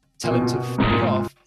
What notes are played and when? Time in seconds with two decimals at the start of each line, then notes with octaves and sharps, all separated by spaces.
0.24 A#2
0.31 B2
0.78 G#2
0.90 A#2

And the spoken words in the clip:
"Tell him to fuck off."